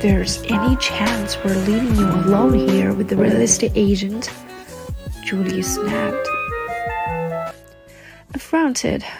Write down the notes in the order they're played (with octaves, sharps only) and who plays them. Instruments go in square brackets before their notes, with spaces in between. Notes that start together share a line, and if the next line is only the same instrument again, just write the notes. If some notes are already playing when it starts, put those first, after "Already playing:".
[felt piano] A5 C6 F6
E3 E6
C4 G4 D6
[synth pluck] D3 F#3 G3
[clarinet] F#4
C4
G#4
D5
C5
D#6
A#4
F5
A5
E3
E5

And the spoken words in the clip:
there's any chance we're leaving you alone here with the real estate agent? Julia snapped. Affronted,